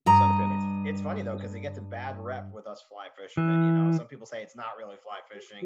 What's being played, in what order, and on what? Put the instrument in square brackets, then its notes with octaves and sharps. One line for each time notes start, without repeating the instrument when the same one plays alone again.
[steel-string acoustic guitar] G2 D#5 A#5
[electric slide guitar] E3